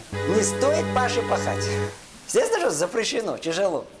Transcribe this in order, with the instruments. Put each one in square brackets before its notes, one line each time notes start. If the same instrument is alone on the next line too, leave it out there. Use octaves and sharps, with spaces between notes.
[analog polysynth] G2 G#4 B4 A#6